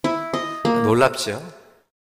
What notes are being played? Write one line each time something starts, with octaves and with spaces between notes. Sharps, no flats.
E4
D#5
A#3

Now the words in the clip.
놀랍죠?